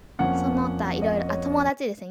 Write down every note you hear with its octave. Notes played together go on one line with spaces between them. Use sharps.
F2 F3 A#3 C#4 F#5
D#5
C#5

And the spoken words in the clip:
その他いろいろ、あ、友達ですね。